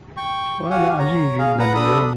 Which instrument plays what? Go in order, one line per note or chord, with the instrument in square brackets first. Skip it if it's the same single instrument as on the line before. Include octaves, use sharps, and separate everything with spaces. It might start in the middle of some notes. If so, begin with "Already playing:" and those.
[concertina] G5 C#6
F#4 G4 F5 F#5 G#5
C#5 A#5
G#4 F5
B4 F#5 A#5
D4 A4 B5 D#6